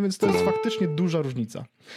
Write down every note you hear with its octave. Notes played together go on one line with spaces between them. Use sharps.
A4
G4
A4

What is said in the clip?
Więc to jest faktycznie duża różnica.